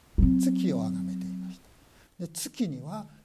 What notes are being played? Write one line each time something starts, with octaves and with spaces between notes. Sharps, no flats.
F#3 C4